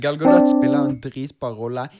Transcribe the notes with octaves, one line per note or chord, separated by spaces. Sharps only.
C4 D4 D5